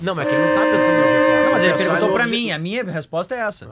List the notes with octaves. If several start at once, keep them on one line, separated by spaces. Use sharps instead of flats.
D#4 C5 D5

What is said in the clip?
Não, mas é que ele não tá pensando no G4. Não, mas ele perguntou para mim, a minha resposta é essa.